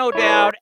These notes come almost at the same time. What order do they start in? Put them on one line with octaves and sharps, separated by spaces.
C#5 E4 A4 D5 B4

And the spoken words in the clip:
O'Dowd,